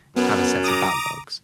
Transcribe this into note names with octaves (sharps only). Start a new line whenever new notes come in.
F#2 B3
A#5 D6 D#6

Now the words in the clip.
have a set of backlogs.